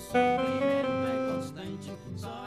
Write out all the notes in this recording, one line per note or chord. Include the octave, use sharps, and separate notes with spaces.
B3
C4
C#4
C4